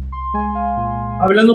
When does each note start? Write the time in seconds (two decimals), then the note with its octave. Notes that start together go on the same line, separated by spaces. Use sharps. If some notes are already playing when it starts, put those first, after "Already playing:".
Already playing: C2
0.12 C6
0.34 G#3 G#5
0.55 F5
0.77 A#2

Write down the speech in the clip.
hablando